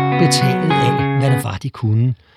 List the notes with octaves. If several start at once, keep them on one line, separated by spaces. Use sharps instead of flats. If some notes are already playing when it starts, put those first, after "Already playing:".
Already playing: C#3 F#4
B3
F#3
C#3 G#4
C#3
B3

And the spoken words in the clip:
betaget af, hvad det var, de kunne.